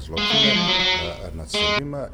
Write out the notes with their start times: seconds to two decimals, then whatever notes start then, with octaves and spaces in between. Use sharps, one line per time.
0.17 G#3
0.30 A3
0.43 G#3
0.55 F3
0.68 F#3
0.79 F#3
1.54 G#3